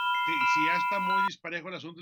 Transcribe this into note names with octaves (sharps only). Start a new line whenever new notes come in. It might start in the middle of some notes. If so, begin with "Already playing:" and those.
Already playing: B5 F6 E7 G7
C7
D7
B5 F6 C7 E7
B5 F6